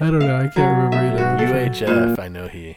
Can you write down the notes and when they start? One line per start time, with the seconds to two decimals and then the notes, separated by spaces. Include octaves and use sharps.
0.20 F5
0.56 F#3
0.92 E5
1.18 F#4
1.39 A4
1.87 A#2